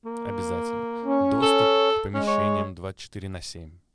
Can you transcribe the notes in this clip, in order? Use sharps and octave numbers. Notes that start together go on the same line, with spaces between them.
A#3
C#4
A4
G#3 C#4
C#5